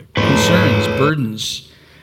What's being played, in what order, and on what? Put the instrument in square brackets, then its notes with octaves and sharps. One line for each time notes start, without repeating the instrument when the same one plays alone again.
[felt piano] E1 F2 [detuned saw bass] G#2 [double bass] A3 [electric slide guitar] B4 C#5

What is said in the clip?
concerns, burdens,